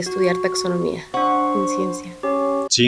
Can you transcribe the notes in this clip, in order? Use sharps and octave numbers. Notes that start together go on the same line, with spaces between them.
F#4
D4 C5 F#5 C#6
C#4 G4